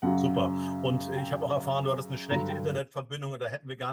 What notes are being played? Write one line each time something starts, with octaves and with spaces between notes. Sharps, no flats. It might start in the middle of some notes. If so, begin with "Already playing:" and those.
F#2 C#3 F#3 F#5
G5
G2 D3 F#3 A#5
G5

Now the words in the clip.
Super. Und ich habe auch erfahren, du hattest eine schlechte Internetverbindung und da hätten wir gar